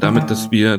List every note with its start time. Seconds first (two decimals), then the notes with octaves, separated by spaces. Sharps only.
0.03 D#3
0.09 G#2
0.15 D#3
0.21 A2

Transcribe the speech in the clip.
damit, dass wir